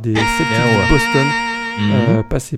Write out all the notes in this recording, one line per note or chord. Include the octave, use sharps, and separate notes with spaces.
A#3 A#4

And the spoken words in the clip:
des Celtics Bien, ouais. de Boston, Mhm. euh, passé